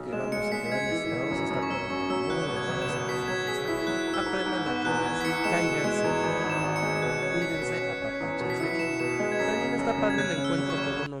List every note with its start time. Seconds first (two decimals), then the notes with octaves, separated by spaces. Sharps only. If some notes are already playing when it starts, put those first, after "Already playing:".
Already playing: B1
0.13 G#3 E7
0.32 G#3 C#7
0.52 G#3 B6
0.71 G#3 G#6
0.91 E3
1.11 F#1
1.31 F#2
1.50 F#2
1.63 C#6
1.70 F#2 E6
1.90 F#2 C#6
2.10 F#3 E6
2.29 F#1 F#6
2.49 B2
2.56 G#6
2.69 F#1
2.82 E7
2.89 B2
3.09 B2 B6
3.28 F#3 G#6
3.47 G#4 B6
3.68 E4 B6
3.87 F#3 F#6
4.07 G#2
4.14 E6
4.26 G#2
4.39 E6
4.46 G#2
4.66 B3 C#6
4.85 E2 F#6
5.06 B3 G#6
5.21 B6
5.25 E3 C#7
5.44 G#3 E7
5.64 B2 E7
5.84 G#3 C#7
6.04 E2 G#6
6.23 G#1 G#6
6.44 G#2
6.49 E7
6.64 G#1 E7
6.76 C#7
6.82 G#3
7.02 B2 F#6
7.22 C#4 G#6
7.42 C#4 B6
7.62 B2 B6
7.82 C#4
8.02 C#4
8.20 E2
8.40 B2
8.50 B6
8.60 E4 C#7
8.79 B2 E7
8.99 B2 E7
9.19 G#3
9.32 G#6
9.39 F#2 B6
9.59 C#3
9.78 F#2
9.98 C#3
10.10 G#6
10.18 C#3 F#6
10.37 C#3
10.44 E6
10.58 F#1
10.70 C#6
10.77 F#1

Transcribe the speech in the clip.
que vamos, que, van, que vamos a estar todos pues, muy guardados en nuestra casa, aprendan a quererse, cáiganse bien, cuídense, apapáchense y también está padre el encuentro con uno